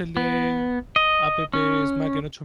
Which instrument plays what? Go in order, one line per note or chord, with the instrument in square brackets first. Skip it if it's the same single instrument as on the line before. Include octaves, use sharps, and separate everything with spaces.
[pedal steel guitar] B3
D#5
C#4